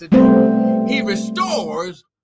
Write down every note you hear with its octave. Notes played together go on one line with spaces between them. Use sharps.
G3 A3 B3 C4 C5